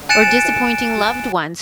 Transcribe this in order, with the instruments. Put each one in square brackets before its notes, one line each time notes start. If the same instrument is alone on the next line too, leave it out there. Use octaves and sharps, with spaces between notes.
[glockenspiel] G#5 F#6 A6 C#7 D7 E7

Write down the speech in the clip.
or disappointing loved ones